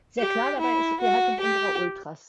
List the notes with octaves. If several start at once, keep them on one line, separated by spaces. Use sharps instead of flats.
G4
E4
F#4
G4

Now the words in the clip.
Sehr klar dabei ist die Haltung unserer Ultras.